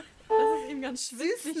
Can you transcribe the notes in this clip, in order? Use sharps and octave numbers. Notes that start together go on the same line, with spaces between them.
A4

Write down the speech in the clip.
dass es ihm ganz süß, schwitzig ne?